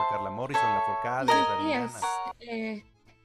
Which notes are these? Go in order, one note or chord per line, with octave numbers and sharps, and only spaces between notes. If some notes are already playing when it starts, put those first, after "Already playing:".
Already playing: C5 E5 A5 C6
A4 C#5 E5
A#4 D#5 G#5
A#4 C#5 F#5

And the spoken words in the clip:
a Carla Morrison, La Forcade, sí, es, eh,